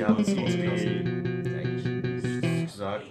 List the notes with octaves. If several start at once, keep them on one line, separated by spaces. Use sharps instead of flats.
A3
G#3
G3
F#3
B2 F3
B2
B2
B2
B2
B2
B2
B2
B2
B2
B2 E3